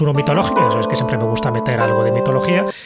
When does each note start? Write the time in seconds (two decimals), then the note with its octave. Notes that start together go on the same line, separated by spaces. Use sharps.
0.14 A3 D4
0.35 C4
0.56 B4
1.80 G3 C5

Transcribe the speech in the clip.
Uno mitológico, ya sabes que siempre me gusta meter algo de mitología,